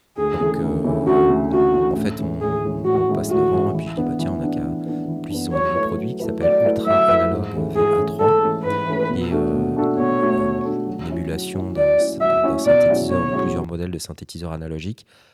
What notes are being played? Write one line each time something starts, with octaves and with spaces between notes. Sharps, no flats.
D2 G#4
C#3 E3 A3
D2
C#3 E3 A3
D2 F#4
C#3 E3 A3
D2 F#4
C#3 E3 A3
A2
E3 G#3 C#4
A2 G#4
E3 G#3 C#4
A2 F#4
E3 G#3 C#4
A2 F#4
E3 G#3 C#4
E3
B3 D4
E3
B3 D4
E3
B3 D4
E3
B3 D4
F#3 C#5
A3 E4 B4
F#3
A3 E4 B4
F#3 D5
A3 E4 B4
F#3 E5
A3 E4 B4
G#2
E3 A3 C#4 G#4
G#2 G#4
E3 A3 C#4 G#4
G#2 A4
E3 A3 C#4 G#4
G#2 B4
E3 A3 C#4 G#4
B2
A3 D4 F#4 A4
B2
A3 D4 F#4 A4
B2 C#5
A3 D4 F#4 A4
B2
A3 D4 F#4 A4
F#3
C#4 E4
F#3
C#4 E4
F#3 D5
C#4 E4
F#3 E5
C#4 E4
B2 D5
F#3 C#4 E4 G#4
B2 C#5
F#3 C#4 E4 G#4